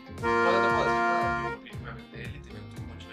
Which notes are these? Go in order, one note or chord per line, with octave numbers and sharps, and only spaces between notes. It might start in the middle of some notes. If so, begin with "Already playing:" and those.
A#3 F4 A#4
A#3 F4